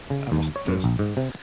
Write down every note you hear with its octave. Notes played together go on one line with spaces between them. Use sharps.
C#3
D#2
C#5
F#2
A#1
G#2
C3